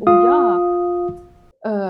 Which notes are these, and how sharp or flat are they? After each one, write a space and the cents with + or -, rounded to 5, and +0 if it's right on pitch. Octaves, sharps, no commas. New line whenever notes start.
F4 +15 F5 +0 D#6 +0